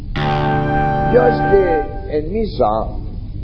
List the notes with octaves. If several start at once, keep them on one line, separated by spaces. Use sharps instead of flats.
D2 C4 D4 G5